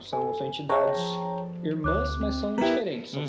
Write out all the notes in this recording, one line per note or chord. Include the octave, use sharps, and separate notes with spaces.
A4 G#5
G#4 C#5 D#5 G5 A5 A#5 C#6
F3
D2 C#5 D6 F#6
C4
B3 E4 G4 A#4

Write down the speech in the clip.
São, são entidades irmãs, mas são diferentes, são uhum.